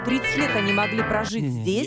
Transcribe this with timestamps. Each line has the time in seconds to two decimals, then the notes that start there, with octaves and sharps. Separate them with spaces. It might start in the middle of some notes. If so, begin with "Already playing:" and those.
Already playing: C2 B2 G3 B3
0.10 C5
0.24 A4
0.38 A2 E3 B3 C5
0.49 B4
0.58 D5
0.69 B4
0.83 C5
0.98 E2 D3 A3 C4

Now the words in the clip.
30 Значит, лет это- они могли прожить здесь?